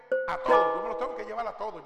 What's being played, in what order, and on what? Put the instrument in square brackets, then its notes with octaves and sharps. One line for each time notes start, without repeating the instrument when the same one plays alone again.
[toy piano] C5
E4 A#4 B4 D#5 G#5 D6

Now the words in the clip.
a todos. Yo me los tengo que llevar a todos.